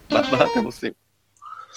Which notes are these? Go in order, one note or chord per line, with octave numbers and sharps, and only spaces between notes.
D4
C4
B4
A#4